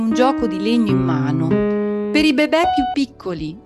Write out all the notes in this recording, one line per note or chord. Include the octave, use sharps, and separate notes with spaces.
D#4
C3
G#3
F#5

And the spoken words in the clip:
un gioco di legno in mano. Per i bebè più piccoli,